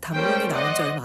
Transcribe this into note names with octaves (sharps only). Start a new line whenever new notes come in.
G3 A3 C#4 A#4 C5 G5
C5 D5 D#5 F#5